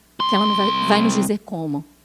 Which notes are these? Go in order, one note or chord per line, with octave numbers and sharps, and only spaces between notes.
C2 C6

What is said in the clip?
que ela não vai, vai nos dizer como.